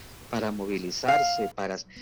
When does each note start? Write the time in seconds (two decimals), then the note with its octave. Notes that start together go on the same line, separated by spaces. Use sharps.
1.08 F5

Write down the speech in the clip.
para movilizarse, para